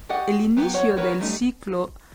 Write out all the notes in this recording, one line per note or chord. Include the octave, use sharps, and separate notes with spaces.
F#4 G4 D5 D#5 F#5
F#3 B3 G4
F#4 C#5 F#5
E4 F#4 A#4 B4 C#5
G3 A3 D#4